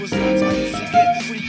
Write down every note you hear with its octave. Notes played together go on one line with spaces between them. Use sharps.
D#3 G3 C4 E4 A#4
D5
E5
F5